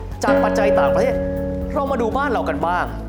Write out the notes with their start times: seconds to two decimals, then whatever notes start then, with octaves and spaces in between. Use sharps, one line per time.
0.27 F#2 C#4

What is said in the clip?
จากปัจจัยต่างประเทศเรามาดูบ้านเรากันบ้าง